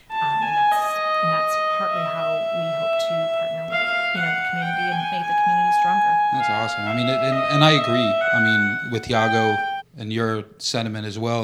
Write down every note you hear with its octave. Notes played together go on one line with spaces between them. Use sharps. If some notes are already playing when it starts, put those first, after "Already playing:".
A5
G#5
D#5
E5
F5
F#5
G5
G#5
G#5
F5
E5
D#5
E5
F#5
G5